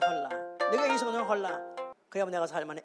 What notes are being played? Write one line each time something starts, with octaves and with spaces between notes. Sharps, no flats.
C4 F5
F3
F3 D5
A4
D#4 A#4
C4
F3
C4